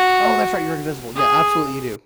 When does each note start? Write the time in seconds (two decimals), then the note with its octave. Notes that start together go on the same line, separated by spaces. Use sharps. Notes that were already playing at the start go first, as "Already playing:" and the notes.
Already playing: F#4
1.16 G#4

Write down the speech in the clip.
Oh, that's right. You're invisible. Yeah, absolutely. You do.